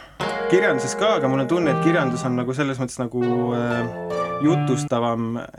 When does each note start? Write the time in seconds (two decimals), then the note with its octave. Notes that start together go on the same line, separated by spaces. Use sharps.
0.21 F#3 G#3 A#3
1.64 E3 G4
3.21 C#3 A#3 F#4
3.70 F2 A3 A5
4.10 A#2 C#4 D5 D6
4.44 D3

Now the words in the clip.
kirjanduses ka, aga mul on tunne, et kirjandus on nagu selles mõttes nagu äh, jutustavam